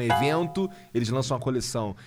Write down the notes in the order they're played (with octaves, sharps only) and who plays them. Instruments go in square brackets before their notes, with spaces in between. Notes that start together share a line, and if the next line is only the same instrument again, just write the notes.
[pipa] F#4 G#4 F5 B5